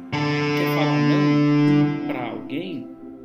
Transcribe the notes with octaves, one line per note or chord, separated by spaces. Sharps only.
D3 A4